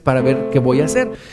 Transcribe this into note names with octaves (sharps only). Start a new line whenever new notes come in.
A3 C4
A3 C4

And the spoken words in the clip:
para ver qué voy a hacer.